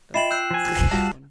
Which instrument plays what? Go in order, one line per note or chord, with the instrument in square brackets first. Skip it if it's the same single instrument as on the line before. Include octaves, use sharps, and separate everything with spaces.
[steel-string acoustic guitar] F4 G5 [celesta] D#5 E5 B5 [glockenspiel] C7 E7 F#7
[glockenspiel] E6 F#6 C7 [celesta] G6
[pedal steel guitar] F3 G#5
[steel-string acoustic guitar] G3 F4 F#4 [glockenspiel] A5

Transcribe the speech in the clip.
Das, das schon.